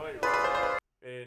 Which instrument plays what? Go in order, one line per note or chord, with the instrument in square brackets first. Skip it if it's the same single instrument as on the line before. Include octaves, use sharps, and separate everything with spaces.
[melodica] F4 G#4 D5 F5 [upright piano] B4
[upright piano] B4
C5
C5
B4